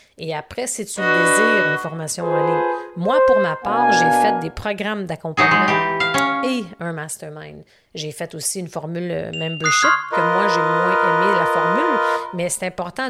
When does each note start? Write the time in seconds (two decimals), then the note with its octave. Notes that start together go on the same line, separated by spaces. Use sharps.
0.98 D4 F#4 B4 D#5
2.21 F4 G#4 A4 B4 C5
3.05 C5
3.65 B2 A#3 D4 F5 G#5
5.37 F#3 D#4 G#4
5.51 G#3
5.68 E3 G4
6.00 F5
6.14 C#4
9.33 F7
9.64 D#6 F#6 C7
9.82 C6 C#6 F6 G#6 C7
10.12 F4 A#4 B4 D#5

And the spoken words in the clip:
et après, si tu le désires, une formation en ligne. Moi, pour ma part, j'ai fait des programmes d'accompagnement et un mastermind. J'ai fait aussi une formule euh, membership que moi, j'ai moins aimé la formule, mais c'est important